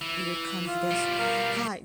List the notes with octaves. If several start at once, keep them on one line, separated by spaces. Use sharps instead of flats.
E3
F4
B2 G3
A#4 F5